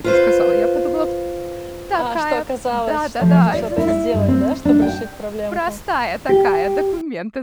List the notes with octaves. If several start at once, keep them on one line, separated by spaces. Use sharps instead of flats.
F4 B4 C5
F3
D5
E4
G2
C4
D4
G5
G4